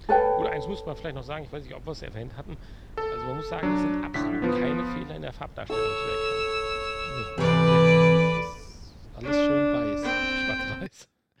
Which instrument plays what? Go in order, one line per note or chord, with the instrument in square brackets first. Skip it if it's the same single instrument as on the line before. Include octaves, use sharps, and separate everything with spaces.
[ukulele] A4 B4 C#5 G5
[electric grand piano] A4
F#3 D4
A2 D3 B6
F3 B3
[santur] A4 [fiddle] C#5 E6
[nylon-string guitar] G#2 C3 [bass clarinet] E3 [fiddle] B4 D5
[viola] D4
C4 G5